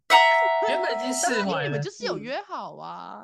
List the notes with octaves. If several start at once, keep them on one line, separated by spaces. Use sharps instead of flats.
E5 F#5 A#5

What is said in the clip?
原本已经释怀了，你们就是有约好啊！